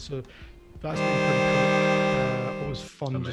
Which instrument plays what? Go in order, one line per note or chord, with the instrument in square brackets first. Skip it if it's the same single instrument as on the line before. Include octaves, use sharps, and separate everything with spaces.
[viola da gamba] D#3 G3 C5